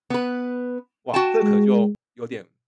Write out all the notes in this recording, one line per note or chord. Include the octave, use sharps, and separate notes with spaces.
B3 B4
F#4 G5 A5
G#3